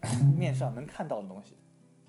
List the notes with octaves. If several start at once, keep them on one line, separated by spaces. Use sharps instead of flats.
A2
B2
C#3
E3
C3